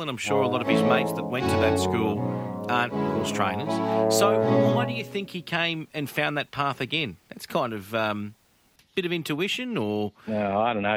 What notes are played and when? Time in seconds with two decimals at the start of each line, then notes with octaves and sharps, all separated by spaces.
0.26 G#2
0.64 G#2 E3 A3 C#4
1.39 F#2 A2 D3 A3 C#4 F#4
1.77 F#2
2.15 G#2 B2 F#3 C#4
2.90 F#2 D3 G#3 C#4 E4 B4
3.28 G#2
3.65 A2 F#3 A3 C#4 E4
4.41 B2 G#3 C#4